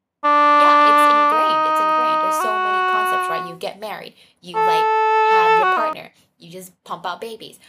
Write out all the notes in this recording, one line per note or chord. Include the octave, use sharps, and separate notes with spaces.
D4
D#4
F#4
A4
F#4
D#4